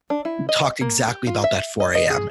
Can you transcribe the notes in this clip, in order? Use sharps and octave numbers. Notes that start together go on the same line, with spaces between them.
D4
E4
D#5
A#3
G4
F4
E5
D#5
D#5
G#4